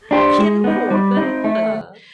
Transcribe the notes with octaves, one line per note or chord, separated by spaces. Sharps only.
D4 G4 C5
G#3
B3 D#4
G3
C4 D#4
A3